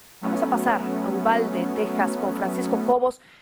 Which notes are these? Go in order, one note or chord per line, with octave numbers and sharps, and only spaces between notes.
F#3 A3 B3 C#4